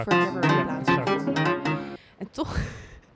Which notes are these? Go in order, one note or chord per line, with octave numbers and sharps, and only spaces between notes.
C2 F3
C3
D#3
F3 G3
C4
C#3 F3
G3 G#3
C#4
D#3
F3 F4
C#2 D#3